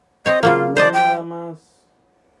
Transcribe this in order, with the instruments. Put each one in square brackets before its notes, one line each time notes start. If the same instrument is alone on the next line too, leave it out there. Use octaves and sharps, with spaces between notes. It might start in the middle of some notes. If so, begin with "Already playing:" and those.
[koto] C4 C#5 [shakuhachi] D#5
[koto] C#3 F#3 A#3 [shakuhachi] F4
[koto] C5 D#5 A5 [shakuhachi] D5
[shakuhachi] G5